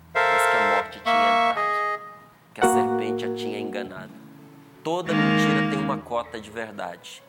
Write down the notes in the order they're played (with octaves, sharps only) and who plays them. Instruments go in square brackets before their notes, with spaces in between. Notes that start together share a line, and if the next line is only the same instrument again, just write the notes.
[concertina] A4 A#4 C5 E5 F5
A#3 E5 C#6
G#4 D#5
[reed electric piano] A#3 F#4 A#4 F#5
[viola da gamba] D#3 G#3 A#3